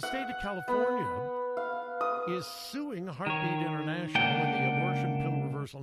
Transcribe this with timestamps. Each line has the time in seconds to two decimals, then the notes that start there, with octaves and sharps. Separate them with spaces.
0.03 F#5
0.68 B3
1.57 F5
2.01 D#6
3.26 D#3 C#5
4.15 C#2 A#3 D4 F#5 G5